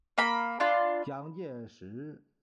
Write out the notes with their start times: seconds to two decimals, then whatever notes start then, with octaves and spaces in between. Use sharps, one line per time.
0.18 A#3 B5
0.60 D4 F4